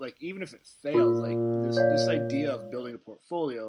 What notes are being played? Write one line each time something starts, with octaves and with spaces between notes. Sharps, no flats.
A#2 F4 E6
C#5 D5 F5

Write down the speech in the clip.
Like even if it fails, like this this idea of building a portfolio.